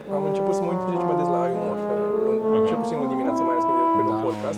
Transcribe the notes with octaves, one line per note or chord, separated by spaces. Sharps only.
G3
F#3
F3
G#3
A3
A3
A#3
C4
E4
E4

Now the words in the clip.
am început să mă uit din ce în ce mai des la Ai Umor, că luni, cel puțin luni dimineața, mai ales când e pe Da, un nu podcast.